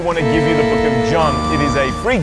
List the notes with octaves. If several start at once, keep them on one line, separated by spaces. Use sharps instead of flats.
A#3 E4 A4
D#2 D6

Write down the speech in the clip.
want to give you the book of John. It is a free